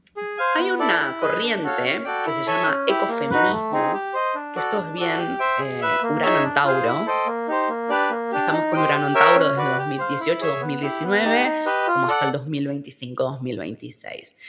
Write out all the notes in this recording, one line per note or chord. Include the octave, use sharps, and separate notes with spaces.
G#4
C5 F5 G#5
B3
E4 A4 D5
E4
G#4 B4 D#5
D4
F#4 A4 C#5 F5
C#4
F#4 A4 D5 G5
E4
A4 C#5 E5 G#5
C#4
E4 G4
A#3
D#4 F#4 B4
A3
C4 D#4 G#4
G4
C5 D#5
D4
F#4 A4 D5
D4
F#4 A4 D5
G4
C5 E5 G5
G#4
B4 E5
A#3
D#4 G#4 C#5 E5
D4
F4 G#4 C5 F5
E4
A4 C5 D#5 G5
A#3
D#4 G4 C5
A#3
D4 G4 B4 D5
A#3
D4 G4
D#4
G4 C5 D#5 G5
G4
A#4 C#5 E5 G5
C#4
F#4 B4 D5
G4
C5 F5
E4
G#4 C#5 E5
B3
E4 G4
B3
D#4 G4
D#4
G4 B4 D#5
F4
A4 D5 F#5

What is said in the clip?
Hay una corriente que se llama ecofeminismo, que esto es bien eh, Urano en Tauro. Estamos con Urano en Tauro desde 2018-2019 como hasta el 2025-2026.